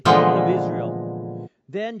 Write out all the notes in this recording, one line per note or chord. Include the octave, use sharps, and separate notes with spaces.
A#2 D3 E3 F3 G#3 B3